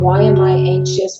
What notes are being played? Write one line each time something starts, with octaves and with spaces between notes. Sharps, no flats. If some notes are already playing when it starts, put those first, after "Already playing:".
Already playing: F#2 C#3
F#4
F#4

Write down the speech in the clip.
Why am i anxious?